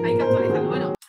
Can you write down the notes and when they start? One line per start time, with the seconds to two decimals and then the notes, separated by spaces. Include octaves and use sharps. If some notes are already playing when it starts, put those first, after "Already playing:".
Already playing: G#2 F3 A#4
0.11 A#2
0.20 C5
0.30 A#2
0.40 F#4
0.49 D#3 G#4
0.70 F#3